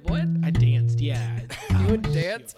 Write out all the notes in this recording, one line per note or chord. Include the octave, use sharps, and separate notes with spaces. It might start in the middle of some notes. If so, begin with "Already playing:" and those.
E3
A#2
F#2
A3
D3